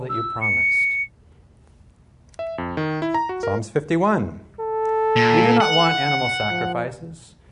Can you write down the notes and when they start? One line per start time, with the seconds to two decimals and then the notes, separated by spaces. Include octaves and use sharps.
0.10 E6
0.41 C#7
2.39 E5
2.58 F2
2.77 D#3
3.02 E4
3.14 A#5
3.29 F#4
3.43 A#4
4.60 A4
5.16 A#2
5.60 F#5
6.51 F3